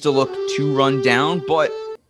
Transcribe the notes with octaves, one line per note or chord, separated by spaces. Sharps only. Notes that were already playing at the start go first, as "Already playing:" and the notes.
A4
G4
F#4
G4
A4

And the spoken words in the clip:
to look too run down, but